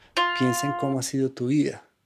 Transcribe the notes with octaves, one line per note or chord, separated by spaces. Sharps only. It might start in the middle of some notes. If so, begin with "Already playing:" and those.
F4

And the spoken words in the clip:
Piensa en cómo ha sido tu vida,